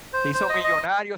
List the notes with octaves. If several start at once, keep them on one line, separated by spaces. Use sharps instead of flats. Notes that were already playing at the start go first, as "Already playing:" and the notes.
C5
C5
D#5
D#5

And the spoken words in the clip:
Se hizo millonario,